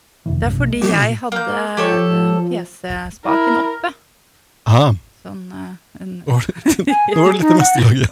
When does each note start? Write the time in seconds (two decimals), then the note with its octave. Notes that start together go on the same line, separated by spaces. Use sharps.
0.26 F1 C3 D#3 E3
0.42 B1 G2 C3
0.55 A#1 B2
0.70 G#3
1.32 A#3 G6
1.77 F3 G4 A4 C#5
3.26 E4 A#4
6.89 G#5
7.11 G#4
7.41 D#4
7.60 F#5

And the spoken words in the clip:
Det er fordi jeg hadde eh, PC-spaken oppe. Ah, Sånn eh, en nå var det litt i mesterlaget.